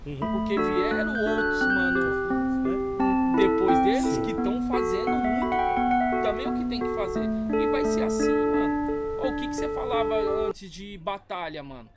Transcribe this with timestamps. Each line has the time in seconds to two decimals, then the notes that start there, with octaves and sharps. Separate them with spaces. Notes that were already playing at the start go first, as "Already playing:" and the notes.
0.22 A3 B5
0.57 D4 F#4 A4 E6
0.91 A3 F#6
1.15 G6
1.26 D4 F#4 A4
1.38 F#6
1.61 C4 F#6
1.70 G6
1.80 F#6
1.95 G4
2.30 C4
2.65 G4
3.00 C4 A5
3.34 E4 A4
3.68 C4 G5
4.04 E4 A4
4.38 B3
4.73 F#4 A4
5.07 B3 F#5
5.24 E5
5.42 F#4 A4 B5
5.52 F#5
5.59 G5
5.77 B3 F#5
5.91 F#5
6.01 E5
6.12 F#4 A4
6.46 B3
6.81 F#4 A4
7.16 A3
7.50 D4 A4
7.84 A3 A4
8.20 D4 A4
8.54 D4
8.89 A4
9.24 D4
9.58 A4
9.93 D4 A4
10.16 A4
10.27 G4